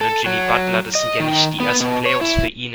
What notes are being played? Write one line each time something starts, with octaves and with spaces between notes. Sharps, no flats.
A4
F#3
D#5
D#3
B3
B2
C#5
E4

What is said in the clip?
Ne? Jimmy Butler, das sind ja nicht die ersten Playoffs für ihn.